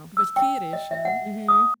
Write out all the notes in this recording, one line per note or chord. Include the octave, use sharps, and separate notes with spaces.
E6
G5
D#5
E5
F#5
D#6